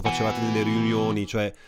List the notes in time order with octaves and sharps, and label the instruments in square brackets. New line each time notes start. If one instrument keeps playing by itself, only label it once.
[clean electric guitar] B2 F#5 G#5 [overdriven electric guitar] E3